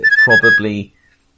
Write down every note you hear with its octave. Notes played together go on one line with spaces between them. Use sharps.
A6
G#6
A6
G#6
G#6